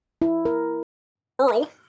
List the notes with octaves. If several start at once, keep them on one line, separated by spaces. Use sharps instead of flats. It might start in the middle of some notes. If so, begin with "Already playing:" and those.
E4
A#4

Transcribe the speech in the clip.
Earl